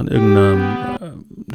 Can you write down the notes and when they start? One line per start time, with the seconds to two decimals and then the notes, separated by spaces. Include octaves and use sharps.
0.16 G4
0.58 B3